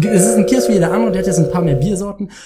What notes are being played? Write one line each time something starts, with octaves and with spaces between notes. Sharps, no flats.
F#4 A#4 B4 C#5 D5 F5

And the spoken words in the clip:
So, es ist ein Kiosk wie jeder andere, der hat jetzt ein paar mehr Biersorten